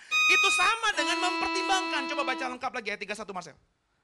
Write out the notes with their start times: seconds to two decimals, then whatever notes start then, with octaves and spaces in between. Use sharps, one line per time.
0.11 D#6
0.95 E4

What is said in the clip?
itu sama dengan mempertimbangkan. Coba baca lengkap lagi ayat 31 Marcel.